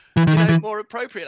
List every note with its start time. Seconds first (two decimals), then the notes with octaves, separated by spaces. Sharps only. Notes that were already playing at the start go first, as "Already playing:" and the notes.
0.17 E3
0.27 D#3
0.37 E3
0.49 E3